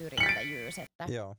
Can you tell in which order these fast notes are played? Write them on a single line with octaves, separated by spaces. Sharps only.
F#7 C#7 B6 A6 D7